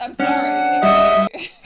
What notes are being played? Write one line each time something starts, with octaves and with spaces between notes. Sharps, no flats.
C#4 D4 F#5
G3 D#5 E5